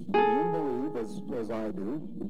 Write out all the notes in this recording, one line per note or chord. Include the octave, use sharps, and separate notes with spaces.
G#4 A4